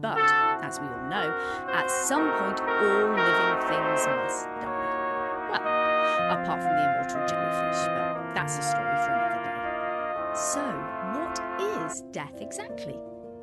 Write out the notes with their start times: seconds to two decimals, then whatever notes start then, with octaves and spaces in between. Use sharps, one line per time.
0.15 C4 F#4 A4
1.16 A#4
1.66 C5
2.15 A3 C4 D#4 F#4 A#4
2.65 A#4
3.15 A#4
3.65 C5
4.15 A#3 D#4 F#4
4.65 C#5
5.65 D#5
6.15 C4 F4
6.65 F5
7.15 D#5
8.14 A#3 F4
8.65 F5
9.64 D#5
10.14 A3 C4 F4